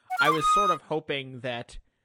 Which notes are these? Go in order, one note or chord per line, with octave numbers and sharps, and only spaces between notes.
F#5
F6
D6
C6
D#6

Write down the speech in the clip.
I was sort of hoping that